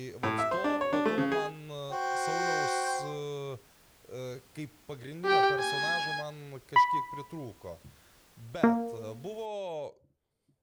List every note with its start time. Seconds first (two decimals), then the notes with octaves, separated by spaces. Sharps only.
0.23 A2
0.38 E5
0.51 C5
0.64 D4
0.81 C#5
0.93 D4
1.05 A3
1.18 C#3
1.32 G#4
1.91 F#4 C5 G5
5.25 G4 G5
5.59 G#5 G#6
6.76 B5
8.63 A#3